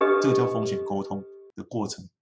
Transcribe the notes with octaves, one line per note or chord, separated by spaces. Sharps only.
D4 G4 A4 B4 D#5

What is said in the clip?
这个叫风险沟通的过程。